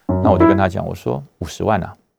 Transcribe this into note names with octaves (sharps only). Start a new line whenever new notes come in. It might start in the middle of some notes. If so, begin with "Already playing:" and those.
F#2
F#2
E4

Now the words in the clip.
那我就跟他讲，我说五十万啊，